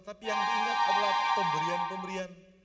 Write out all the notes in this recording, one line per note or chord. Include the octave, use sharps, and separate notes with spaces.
G5 G#5 A#5 C6 D6